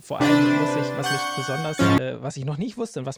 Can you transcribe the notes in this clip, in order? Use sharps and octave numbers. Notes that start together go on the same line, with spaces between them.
C3 D4 B4 C5 A6
F#5 C#6 G6 C#7
G#2 F3 C#4 A6